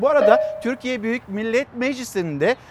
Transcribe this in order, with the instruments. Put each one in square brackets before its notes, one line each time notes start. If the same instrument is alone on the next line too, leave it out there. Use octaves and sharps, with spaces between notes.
[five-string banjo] D5 D#5 G#5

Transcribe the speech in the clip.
Bu arada Türkiye Büyük Millet Meclisi'nde